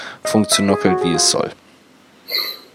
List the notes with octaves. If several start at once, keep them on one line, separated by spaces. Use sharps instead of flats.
D#5
E5
G#4
F#4
G#4
F4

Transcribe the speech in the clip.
funktioniert, wie es soll.